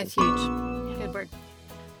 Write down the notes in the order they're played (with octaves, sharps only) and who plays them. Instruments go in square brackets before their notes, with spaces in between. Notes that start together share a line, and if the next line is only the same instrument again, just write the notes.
[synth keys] A#1 B3 E6 [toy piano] C#6 D6